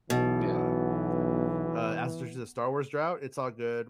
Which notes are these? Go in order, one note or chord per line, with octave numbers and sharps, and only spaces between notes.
B1 B2 E3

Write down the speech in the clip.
Yeah. But, Uh, as there's the Star Wars drought, it's all good.